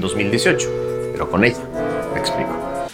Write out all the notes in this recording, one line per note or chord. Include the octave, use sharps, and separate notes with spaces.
B2 A4
E2 C3
A#2 D3 E3 F3 B3 E4
C#3 F3 F#3 E4
B3 G#4
C#3 F3 F4